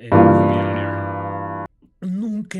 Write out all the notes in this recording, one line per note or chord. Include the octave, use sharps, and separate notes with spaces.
G2 E3 A#3 F4